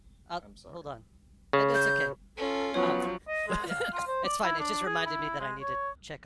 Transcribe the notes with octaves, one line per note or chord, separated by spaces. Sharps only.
C#3
G6
C#4 F4 A4
F3 F#3 B3 C#5
D#5
G#3
F5
F4
C5
D5
E4
D4
G#4
E4
G#3
C#5